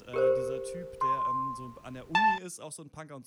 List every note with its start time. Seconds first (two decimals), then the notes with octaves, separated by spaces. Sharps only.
0.14 G4 A#4 C5
1.01 C6
2.15 A5